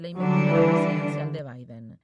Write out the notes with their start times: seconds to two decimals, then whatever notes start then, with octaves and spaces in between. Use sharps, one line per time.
0.17 D3 F#3 G3 D4
0.49 E3